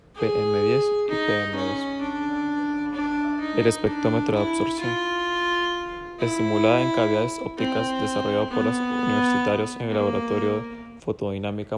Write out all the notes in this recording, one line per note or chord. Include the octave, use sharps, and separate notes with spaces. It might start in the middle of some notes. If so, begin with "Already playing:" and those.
G#4
D#4
C#4
D4
D4
D#4
D4
E4
F4
E4
C4
B3
A#3